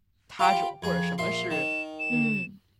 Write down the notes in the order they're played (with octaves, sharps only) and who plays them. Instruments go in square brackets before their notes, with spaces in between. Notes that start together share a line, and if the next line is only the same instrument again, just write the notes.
[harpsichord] F4 G4 G5 [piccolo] B5
[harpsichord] F2 G#4 [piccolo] G#6
[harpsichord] A#1 E5 C6 [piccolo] C7
[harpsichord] D#3 [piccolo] E7
[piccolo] E7